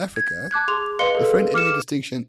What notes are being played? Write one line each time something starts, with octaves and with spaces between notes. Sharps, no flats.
G#6
A5 D6 F#6 G#6
G#4 C6 D6 F7
B4 D#5 F5 C6 C#7 G7
G#4 A4
D6 F6 C#7 E7